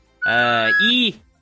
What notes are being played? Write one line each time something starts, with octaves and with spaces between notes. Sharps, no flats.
F#6
E6
G#6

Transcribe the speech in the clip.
呃，一、